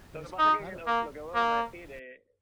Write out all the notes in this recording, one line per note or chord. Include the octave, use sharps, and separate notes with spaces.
D#4
A#3
A#3